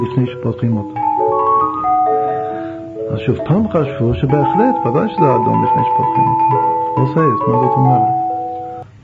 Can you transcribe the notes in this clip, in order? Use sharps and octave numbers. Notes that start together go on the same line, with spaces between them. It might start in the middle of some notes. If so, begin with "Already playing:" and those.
Already playing: F#4 B5
B4
D#4
G#5
A5
F#4 A4 C#5
C#6
B5
C#6
D#4 D#6
F#5
A4 C#5 E5
E5
E4
A4 C#5
D#4 E5
G#4 C#5
E4 G#5
A5
G#5
B4
F#4 A5
B5
A5
B5
B4 A5
B5
A5
E4 B5
A5
B5
A5
G#4 B4 B5
A5
D#4 B5
C#6
A4 C#5 B5
A5
G#5
E4 F#5
B4